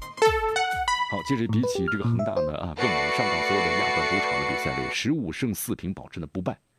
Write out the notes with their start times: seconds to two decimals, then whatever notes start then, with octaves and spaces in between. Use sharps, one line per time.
0.22 A4
0.56 F#5
0.88 B5
1.49 A2
1.63 B4
1.75 G4
1.88 F6
2.04 A#2
2.19 E5
2.37 C5
2.77 A3 F#4 B4 D5 C7 C#7